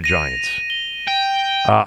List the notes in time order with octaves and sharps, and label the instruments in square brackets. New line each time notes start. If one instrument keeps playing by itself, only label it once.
[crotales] A#6 D#7 F7
G7
[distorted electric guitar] G5